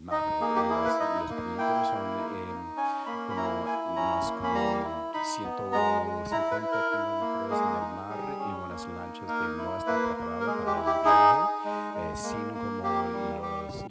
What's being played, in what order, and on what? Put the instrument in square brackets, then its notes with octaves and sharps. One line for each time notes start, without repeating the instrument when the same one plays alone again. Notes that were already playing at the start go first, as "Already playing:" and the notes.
[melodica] D#4 D#5
A#3 G#4
G4
E4 G#4
B4
D#4 D#5
A#3
E4 G5
A#3
D#4
D#4
C#4 G#5
A#3 B5
B5
E4 A#5
E4 G#5
C#4 A#5
A#3
B5
G3 A#5
E4
D#4 B5
B3
G#3 A#5
G#3
E4 A#5
B4
E4
A#4
E4
A#3
G#3 G#4
D#4
G3 G#4
C#4
A#3
D#4
A#3 A#4
E4
A#3 B4
A#3
A#4
G#3 G#4
G4
E4
G4
D#4 G#4
D#4
G#3
G#3
A#3
A#3
A#3 G4
G3
G3 G4
G3